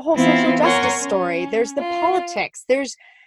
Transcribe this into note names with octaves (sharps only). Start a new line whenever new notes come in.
E3 B3 C4 E4 F4
A#4 C#5 F#5 G#5 A#5 C6
C#4
F4